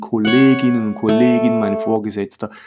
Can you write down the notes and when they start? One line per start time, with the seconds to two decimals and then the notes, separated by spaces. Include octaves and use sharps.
0.25 C#5 F#5
1.09 A3